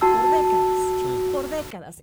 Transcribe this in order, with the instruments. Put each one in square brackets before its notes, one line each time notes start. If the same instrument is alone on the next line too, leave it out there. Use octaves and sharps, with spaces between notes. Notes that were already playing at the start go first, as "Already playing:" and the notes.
[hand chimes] F#4 A5 E6